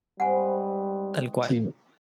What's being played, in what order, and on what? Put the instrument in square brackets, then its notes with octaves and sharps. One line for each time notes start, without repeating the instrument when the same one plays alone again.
[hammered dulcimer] G#2 C4 B4 [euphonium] G3 [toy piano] F#5 G#5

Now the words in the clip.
Tal cual.